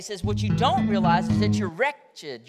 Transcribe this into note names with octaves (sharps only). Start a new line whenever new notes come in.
G#2
E3
A3
E3
G#2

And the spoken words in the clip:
says, What you don't realize is that you're wretched,